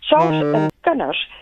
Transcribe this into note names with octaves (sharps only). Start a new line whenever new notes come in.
E3
D#3
D3
D#3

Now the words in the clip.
Selfs in kinders